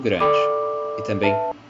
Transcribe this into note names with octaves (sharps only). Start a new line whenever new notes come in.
A4 D5 G5 B5 D6
B4 E5 A5